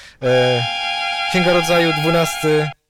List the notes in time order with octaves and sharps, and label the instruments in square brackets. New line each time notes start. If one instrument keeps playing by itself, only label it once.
[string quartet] F5 G5 G#5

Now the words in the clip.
E, Księga Rodzaju, 12